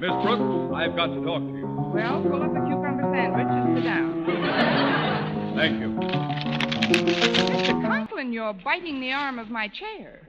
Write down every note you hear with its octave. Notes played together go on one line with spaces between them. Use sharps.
C2
G#3
C3
F3
F2
F2
C#3
C#3
C#3
C#3
C#2
D3
F3
G2
F3
E2
B2
F#3
B2
F#3
C2
B2
B2
E3
E3
E3
E3
F3
C#3
D#2
C#3
D#3
G#2
D#3
G#2
A2
A2
A2
F#3
D3
D3
D#2
D#2
A1
F3
F3
A#3
F#3
F#3
E2
A3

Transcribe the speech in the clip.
Miss Brooks, I've got to talk to you. Well, pull up a cucumber sandwich and sit down. Thank you. Mr. Conklin, you're biting the arm of my chair.